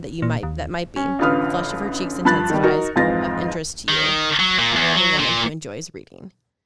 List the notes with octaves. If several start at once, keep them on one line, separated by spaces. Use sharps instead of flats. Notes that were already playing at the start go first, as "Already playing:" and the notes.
A#2
D#2
C#4
A1 D3 F4 B4 D#6 F6
G2 F3 B5 F#6 A6
D#3 G3
D#4 F#4 A#4
F2 G#2 E3 F4 A6 A#6
D#3
F#3
A#2
E2
F#3
A#2